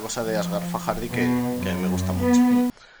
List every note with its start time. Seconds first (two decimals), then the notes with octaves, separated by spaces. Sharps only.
0.23 F3
1.11 B2
1.56 F#2
2.19 B3